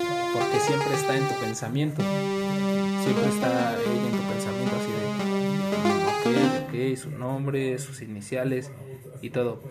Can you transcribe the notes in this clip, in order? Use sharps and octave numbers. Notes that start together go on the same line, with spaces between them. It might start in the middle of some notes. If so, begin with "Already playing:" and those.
Already playing: F4
G4
G#4
A#4
G#4
G4
G3
G#3
A#3
G#3
C4
A#3
A#3
G#3
G3
G#3
G3
G#3
F4
G4
G#4
A#3
D4
C4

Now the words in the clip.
porque siempre está en tu pensamiento. Siempre está ella en tu pensamiento así de, mm, ok, ok, su nombre, sus iniciales y todo.